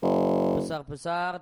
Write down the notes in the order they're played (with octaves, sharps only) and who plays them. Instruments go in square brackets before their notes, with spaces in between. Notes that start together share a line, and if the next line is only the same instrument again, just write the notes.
[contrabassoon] F#1